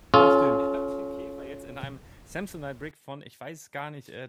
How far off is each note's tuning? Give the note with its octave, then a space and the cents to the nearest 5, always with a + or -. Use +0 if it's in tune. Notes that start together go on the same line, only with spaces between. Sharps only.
C#4 +0 F4 +0 A4 -45